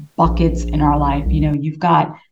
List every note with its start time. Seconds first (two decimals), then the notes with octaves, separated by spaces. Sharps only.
0.25 A#1
1.25 C2